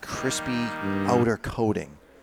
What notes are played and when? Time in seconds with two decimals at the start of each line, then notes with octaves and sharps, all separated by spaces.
0.10 D#3 G3 A#3 D#4
0.82 G2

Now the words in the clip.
crispy outer coating,